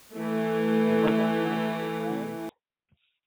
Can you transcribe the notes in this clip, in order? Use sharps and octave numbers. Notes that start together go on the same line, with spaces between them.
E3 A3